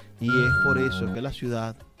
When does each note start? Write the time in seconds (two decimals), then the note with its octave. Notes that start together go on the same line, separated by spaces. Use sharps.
0.21 A#2
0.28 C3 F6
0.37 C#3
0.46 F2
0.55 F#2